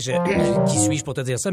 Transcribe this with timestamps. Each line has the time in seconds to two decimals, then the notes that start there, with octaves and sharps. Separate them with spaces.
0.10 F3
0.31 C#2 G3
0.51 C3 D#3 F#3
0.73 G#2